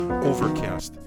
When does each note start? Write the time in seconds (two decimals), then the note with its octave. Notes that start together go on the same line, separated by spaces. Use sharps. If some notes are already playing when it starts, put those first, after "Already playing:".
Already playing: F3
0.10 B3
0.26 F#3
0.41 D#3
0.57 D#4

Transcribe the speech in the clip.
Overcast,